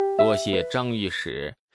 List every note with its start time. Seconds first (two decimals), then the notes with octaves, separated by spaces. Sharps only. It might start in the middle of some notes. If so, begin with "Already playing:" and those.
Already playing: G4
0.19 E5
0.53 B4